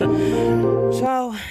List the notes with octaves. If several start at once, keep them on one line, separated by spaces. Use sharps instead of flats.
A#1 D#4 G4
F4 A#4
A#2 A#3
G4 C5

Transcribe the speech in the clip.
so,